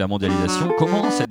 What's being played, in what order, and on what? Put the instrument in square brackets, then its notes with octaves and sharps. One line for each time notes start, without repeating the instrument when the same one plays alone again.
[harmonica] G#3
[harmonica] G3 [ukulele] D4
[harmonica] F#3
[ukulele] F4 A4
[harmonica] F3
[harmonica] B3 [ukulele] D4